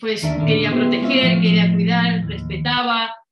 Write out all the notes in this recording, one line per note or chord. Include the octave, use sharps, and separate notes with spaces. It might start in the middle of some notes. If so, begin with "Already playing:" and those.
D#2 D#3 D4 A#4 E5
A#2 D3 C#4
B3 E4 G4 C5
G#3 C4 C#4 F4 C#5 E5
A2 F3
D#2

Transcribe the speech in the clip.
pues quería proteger, quería cuidar, respetaba,